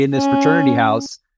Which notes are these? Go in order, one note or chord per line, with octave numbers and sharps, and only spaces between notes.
C#4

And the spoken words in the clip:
in this fraternity house